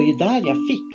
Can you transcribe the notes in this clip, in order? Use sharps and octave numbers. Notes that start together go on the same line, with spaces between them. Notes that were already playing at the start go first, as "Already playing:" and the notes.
Already playing: B3
D4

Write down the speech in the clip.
ju där jag fick